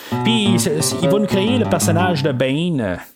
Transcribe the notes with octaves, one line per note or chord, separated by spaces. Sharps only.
B2
A#2
C3
C3
C#3
B2
G#2
G2
G#2
G2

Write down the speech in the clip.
Puis, il va nous créer le personnage de Bane.